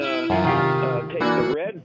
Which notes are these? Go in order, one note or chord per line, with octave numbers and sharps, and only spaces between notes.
E4
F#2 E3 F3 F4 G#5
C3 D#3 F4 G4
E3 A#3 D4 F#4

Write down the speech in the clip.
uh, uh, take the red